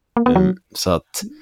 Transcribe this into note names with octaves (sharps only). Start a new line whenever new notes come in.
A#3
B3
F#3